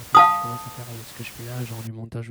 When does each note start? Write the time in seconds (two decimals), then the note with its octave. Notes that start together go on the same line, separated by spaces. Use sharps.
0.15 F5 A5 D#6